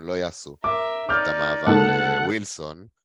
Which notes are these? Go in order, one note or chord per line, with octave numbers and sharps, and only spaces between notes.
A#4 E5 D6
D#4 D5 D6 F6 G6
C#3 G#3 A#3 B3 D#4 A4 F#5 A5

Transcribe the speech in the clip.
לא יעשו את המעבר לווילסון,